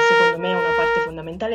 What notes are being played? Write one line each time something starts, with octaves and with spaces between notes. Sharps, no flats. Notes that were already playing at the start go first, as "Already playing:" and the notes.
Already playing: A#4
A#4